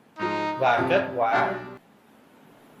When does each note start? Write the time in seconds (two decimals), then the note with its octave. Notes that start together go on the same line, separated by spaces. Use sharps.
0.19 G#2 F3 G#3 D#4
0.76 G1 F2 C3 F3
1.32 B1 B2 G3 D4